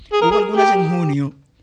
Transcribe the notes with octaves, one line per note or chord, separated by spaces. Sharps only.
G#4
A#4
G#4
G4